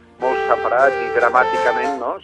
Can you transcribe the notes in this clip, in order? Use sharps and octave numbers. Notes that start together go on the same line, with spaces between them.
G4 A4
G4 C5
A#4
A4
A#4
D5
A4 C5
C5
G5
F5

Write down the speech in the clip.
molt separats i dramàticament no?